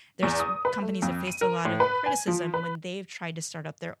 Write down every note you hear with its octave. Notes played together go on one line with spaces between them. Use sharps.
E2
D#6
B4
A3
F2
D#7
A#4
A2
B4
G#5
F3
B4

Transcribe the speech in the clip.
There's companies that faced a lot of criticism when they've tried to start up their